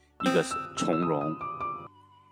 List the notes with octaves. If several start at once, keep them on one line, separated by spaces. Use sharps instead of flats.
E6
C4 D#6
E6
E6
E6
D#6
D#6
D6
D6